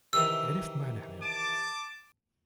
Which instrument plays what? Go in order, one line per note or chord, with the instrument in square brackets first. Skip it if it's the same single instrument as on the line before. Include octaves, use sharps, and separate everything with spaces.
[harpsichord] C3 D#3 E3 [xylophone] E6
[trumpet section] A5 D6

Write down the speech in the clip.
عرفت معنى حياتي.